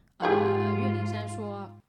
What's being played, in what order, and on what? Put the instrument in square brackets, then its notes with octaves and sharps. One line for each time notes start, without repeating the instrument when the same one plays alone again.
[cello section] G#2 F4 [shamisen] G4 G#4 F#5